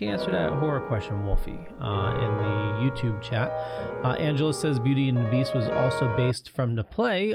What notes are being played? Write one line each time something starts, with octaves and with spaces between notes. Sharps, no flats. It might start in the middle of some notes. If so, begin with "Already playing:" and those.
G#1 G2 E3 B4 D#5
A#4 C#5
G#4 B4
G4 A#4
G4
G#4
G#4
G#4
G#4
A#1 A#2 G4 A#4
C#5
G#4 B4
G#4 B4
A#4 C#5
B4 D#5
D#5 G5
B4 D#5
C#2 B2 A#4 C#5
G#4 B4
G4 A#4
G#4
G#4
G4
G#4
C#5
D#5
C#5
D#5
C#5
E1 E2 D#3 D#5
A#4 C#5
B4 D#5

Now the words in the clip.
you answer that horror question, Wolfie, uh, in the YouTube chat? Uh, Angela says Beauty and the Beast was also based from the play.